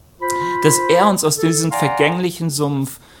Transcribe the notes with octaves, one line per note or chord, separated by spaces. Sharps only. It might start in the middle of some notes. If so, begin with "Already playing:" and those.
F4 C5 B5
A4
D5 F5 F#5 G#5 A#5 C6